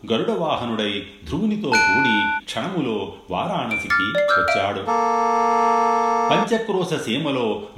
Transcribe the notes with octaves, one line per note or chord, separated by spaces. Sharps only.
A5 F#6 D7
D7
D6 F6 A6 C7 C#7
D5 C7
D6 E6 F6 G6
E5 F5 D7
A#3 A4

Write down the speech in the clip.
గరుడవాహనుడై ధ్రువునితో కూడి క్షణములో వారాణసికి వచ్చాడు. పంచక్రోశ సీమలో